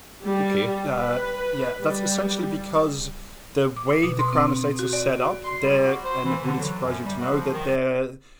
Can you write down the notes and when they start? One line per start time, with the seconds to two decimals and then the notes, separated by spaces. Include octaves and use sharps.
0.23 G3
0.97 B4
1.80 G3
3.76 D6
4.03 B2
4.19 C6
4.33 C4
4.79 F#4
4.93 D5
5.45 C6
5.63 G3
5.85 F#4
6.04 C5
6.24 E3
6.42 D3
6.57 F#3
6.83 F#2
7.04 G3
7.18 F#4
7.32 F3
7.52 D#3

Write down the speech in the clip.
Okay. Uh, yeah, that's essentially because the way the Crown Estates are set up, there, and it wouldn't surprise you to know that their